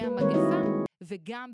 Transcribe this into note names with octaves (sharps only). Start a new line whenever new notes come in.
A#3 B4
D#3 G3 G#3 C4 A#4 C#5
D#4 E4 F#4 C#5 D#5
G#3 G#4